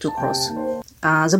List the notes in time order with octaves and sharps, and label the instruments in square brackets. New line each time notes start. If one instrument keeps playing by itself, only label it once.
[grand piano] A5
C3 G5
A5
D#3 A#3
C5